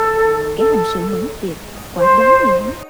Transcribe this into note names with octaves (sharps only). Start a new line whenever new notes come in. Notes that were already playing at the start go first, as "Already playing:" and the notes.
Already playing: A4
A4
C5